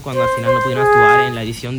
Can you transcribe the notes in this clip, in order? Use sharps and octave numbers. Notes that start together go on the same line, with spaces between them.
C5
C5
G#4